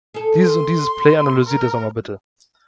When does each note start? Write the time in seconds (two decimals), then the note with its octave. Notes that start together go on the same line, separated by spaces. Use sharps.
0.14 G#4 A4
0.44 C6
1.47 A#4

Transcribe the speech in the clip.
dieses und dieses Play analysiert ihr doch mal bitte.